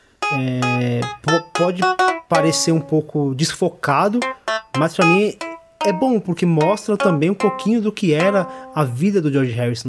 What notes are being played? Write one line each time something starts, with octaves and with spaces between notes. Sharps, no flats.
G#4
G#4
G#4
A4
G#4
F#4
F#4
E4
C#4
C4
A3
C4
G#4
E4
D#4
D#4
C#4
C4
C4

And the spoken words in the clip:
é, pode parecer um pouco desfocado, mas para mim é bom porque mostra também um pouquinho do que era a vida do George Harrison,